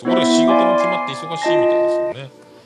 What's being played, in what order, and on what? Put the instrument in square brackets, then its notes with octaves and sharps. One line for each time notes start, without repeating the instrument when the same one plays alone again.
[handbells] B3 E4 C5 E5
D5 F5 G#5 C6 D6
G#5 C7
F4 D#5 A5 A#6